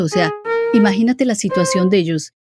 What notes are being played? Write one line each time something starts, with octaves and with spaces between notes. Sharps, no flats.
G#4
A#4
C5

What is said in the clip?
O sea, imagínate la situación de ellos.